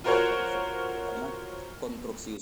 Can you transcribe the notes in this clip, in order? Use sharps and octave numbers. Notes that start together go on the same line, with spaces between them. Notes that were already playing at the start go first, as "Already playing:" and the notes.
F4 F#4 A#4 C5 C#5 F#5